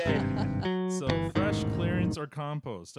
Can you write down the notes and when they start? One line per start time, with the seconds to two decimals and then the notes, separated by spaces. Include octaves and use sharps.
0.06 G#1 G2 C3
0.65 F#3
1.07 G1 A#2 E3
1.35 E1 A1 G#2 D#3